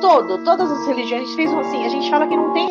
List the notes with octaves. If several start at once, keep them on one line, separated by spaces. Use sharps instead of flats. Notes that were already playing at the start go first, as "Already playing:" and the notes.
Already playing: A#3 E4 E5
A#3 E4
G3 C#4 F4 C#5 F5
G3 C#4 F4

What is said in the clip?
todo, todas as religiões, a gente fez um assim, a gente fala que não tem